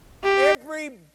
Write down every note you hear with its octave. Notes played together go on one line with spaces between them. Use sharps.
G4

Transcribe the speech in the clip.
every